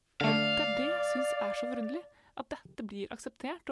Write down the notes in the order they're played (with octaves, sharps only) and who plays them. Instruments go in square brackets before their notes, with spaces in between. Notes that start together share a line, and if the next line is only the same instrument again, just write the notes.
[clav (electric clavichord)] D3 A3 [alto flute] D5 [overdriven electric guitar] F5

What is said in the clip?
Det er det jeg syns er så forunderlig. At dette blir akseptert.